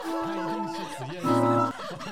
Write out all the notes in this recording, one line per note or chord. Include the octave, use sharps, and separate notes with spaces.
E4 A5
A#2 C4 C#4 D#4 B5 E6